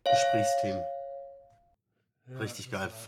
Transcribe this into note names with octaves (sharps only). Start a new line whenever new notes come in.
C#5 F5